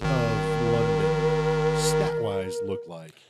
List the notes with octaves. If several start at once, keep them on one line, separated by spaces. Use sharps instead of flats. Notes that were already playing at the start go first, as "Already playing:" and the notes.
G#1 D#3 A#4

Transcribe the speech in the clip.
of london stat wise look like